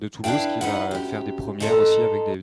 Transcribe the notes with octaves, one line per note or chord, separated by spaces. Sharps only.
D4 E4 B4 F5 G5
D#4 B4 F#5
F#2 G4
G#2 D#4 A4 C5 A#5